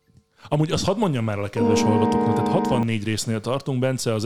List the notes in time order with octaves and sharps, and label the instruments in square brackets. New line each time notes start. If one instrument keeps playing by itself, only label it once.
[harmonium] D3 G#3 D#4 [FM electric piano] A#3 A#4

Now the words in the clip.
Amúgy azt hadd mondjam már el a kedves hallgatóknak, tehát 64 résznél tartunk, Bence az